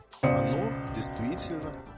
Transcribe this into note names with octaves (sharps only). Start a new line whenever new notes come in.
C#2 B2 C5 D5 D#6 C#7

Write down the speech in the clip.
Оно действительно